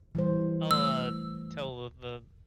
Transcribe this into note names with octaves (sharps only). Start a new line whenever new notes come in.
E3 G3 C5
A3 E6